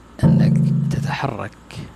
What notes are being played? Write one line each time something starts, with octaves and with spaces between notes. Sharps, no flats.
C#3 E3 F#3 A3